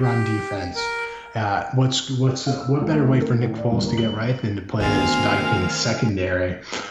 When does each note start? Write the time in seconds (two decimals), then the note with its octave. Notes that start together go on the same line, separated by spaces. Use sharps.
0.01 G4
0.76 A#4
2.47 F5
2.60 E6
2.81 C#2
2.92 A3
3.09 D#3
3.22 A#4
3.44 A2
3.58 D5
3.71 G1
3.85 A#3
3.98 F#7
4.80 D2 D#3 B3 C4 A#4 F5 G#5